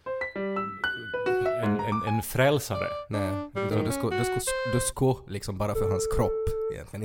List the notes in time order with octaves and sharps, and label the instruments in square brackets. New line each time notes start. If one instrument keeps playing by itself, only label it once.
[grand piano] C5
B6
G3
E6
F#6
B4
F#4
E5
G#2
A#5
D6
G#5
[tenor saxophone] D5
D4
G3
D#3
C#4
F#4
C5
[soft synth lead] A4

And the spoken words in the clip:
En, en, en frälsare. Nej, Utan- du, du, ska, du, ska, du ska liksom bara för hans kropp egentligen,